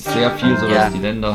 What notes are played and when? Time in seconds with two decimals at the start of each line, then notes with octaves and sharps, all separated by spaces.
0.06 D3 C#4 G4
0.42 G#1 F#2 C5 F6
0.73 G4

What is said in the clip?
ist sehr viel so, dass ja. die Länder